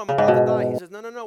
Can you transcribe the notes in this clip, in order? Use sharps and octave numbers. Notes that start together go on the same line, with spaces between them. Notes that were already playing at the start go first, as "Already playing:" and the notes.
C#3
G#2
B2